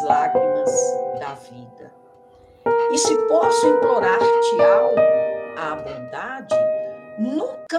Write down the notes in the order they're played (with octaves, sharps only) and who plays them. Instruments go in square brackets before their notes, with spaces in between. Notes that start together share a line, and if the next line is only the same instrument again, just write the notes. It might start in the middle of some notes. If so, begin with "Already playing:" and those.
Already playing: [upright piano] G5
F#5
C5
C5
B4
A#4
A4
A#4
B4
A#4
A#4
A#4
D5
D#5
D#5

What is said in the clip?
lágrimas da vida. E se posso implorar-te algo, a bondade, nunca